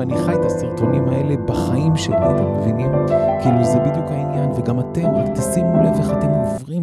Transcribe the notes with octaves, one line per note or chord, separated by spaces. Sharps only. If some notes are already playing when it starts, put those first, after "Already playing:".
Already playing: G1 F2 E3
G1 F2 E3 B3 D4 D5
C5
B4
C5
G1 F2 E3 B3 D4 C5
G1 F2 E3 B3 D4
E5
F2 D3 G3 B3 D5
C5
F2 D3 G3 B3 D5
E5
G5
F5
F2 D3 G3 B3
F2 D3 G3 B3
E1 D2 C3 G3 D4 E5
C5
E1 D2 C3 G3 D4 E5
D5